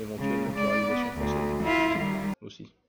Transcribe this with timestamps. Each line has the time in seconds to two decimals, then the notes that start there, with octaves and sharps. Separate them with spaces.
0.18 C#3 G#3
0.54 G#3 D5
0.87 B3
1.18 D2
1.64 E4 F4
1.99 D#3 G3